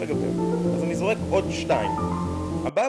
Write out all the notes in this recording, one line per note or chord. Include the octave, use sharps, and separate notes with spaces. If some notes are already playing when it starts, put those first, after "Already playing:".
Already playing: A#2
A#1 G4
E4
F3 A4
A#4
A#1 C5
A#2
F1
E3
F1 A#5
A5
F2 D6
C6
F1
E3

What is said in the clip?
לגביהם. אז אני זורק עוד שתיים. הבא